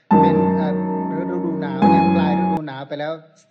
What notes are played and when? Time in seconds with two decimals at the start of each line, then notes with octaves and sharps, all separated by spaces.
0.11 F#2 D#3 A5
1.82 F#2 E3 G#5